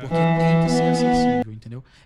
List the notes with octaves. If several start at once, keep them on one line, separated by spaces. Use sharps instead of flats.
E3
E3
B3
B3